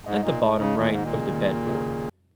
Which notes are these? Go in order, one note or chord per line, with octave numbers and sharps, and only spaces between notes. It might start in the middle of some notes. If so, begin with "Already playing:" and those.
G#2 D#4
A#2 D#4
G#3
C#3 D#4
D#2 A#2
G#2 D#4
A#2
C#3
D#2
D#2
C#3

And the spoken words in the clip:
at the bottom right of the bet board.